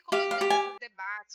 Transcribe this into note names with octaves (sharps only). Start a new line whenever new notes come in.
G4 F5
F5
G4
G#5